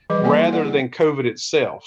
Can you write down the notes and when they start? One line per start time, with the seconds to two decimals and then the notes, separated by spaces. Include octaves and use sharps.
0.10 E3 F3 G3 G#4 B4 D#5
0.24 A#3 A4 D5 G#5
0.39 E4
0.52 A4 D5 F#5
0.65 G#4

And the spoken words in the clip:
rather than COVID itself.